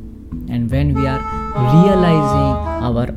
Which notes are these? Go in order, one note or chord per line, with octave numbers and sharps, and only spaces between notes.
A4
A4
G#3
E4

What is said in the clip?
and when we are realizing our